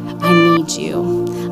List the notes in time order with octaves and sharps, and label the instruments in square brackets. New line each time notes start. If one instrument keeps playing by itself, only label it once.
[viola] D5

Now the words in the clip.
I need you.